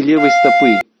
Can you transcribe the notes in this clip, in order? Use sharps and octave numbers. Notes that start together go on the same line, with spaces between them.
F5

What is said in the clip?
левой стопы